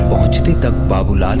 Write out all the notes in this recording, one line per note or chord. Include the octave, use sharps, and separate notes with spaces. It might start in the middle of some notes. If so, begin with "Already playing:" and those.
Already playing: A#2 F3 D#5
E5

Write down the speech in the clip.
पहुँचते तक बाबूलाल